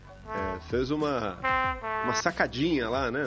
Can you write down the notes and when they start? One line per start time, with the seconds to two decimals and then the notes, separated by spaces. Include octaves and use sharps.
0.26 A3
1.44 C4
1.84 A3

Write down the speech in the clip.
é, fez uma, uma sacadinha lá, né?